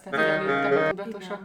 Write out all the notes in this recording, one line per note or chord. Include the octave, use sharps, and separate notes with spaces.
C#3
D#3
C#3
C#3
D#3